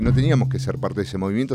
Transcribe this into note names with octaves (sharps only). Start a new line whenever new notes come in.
C3 D4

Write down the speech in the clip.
no teníamos que ser parte de ese movimiento,